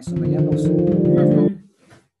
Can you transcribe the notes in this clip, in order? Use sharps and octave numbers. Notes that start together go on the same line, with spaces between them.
F3
D#3
D3
D#3
D#3
F3
D#3
G3
F3
D3
D3
F3